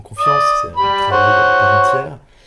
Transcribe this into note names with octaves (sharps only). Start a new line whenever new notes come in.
D5 D#6
G3 B5
C5 C#5 F#5